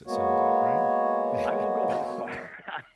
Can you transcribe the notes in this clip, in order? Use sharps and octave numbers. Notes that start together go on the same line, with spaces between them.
G#3 A#3 B3 F#4 C#5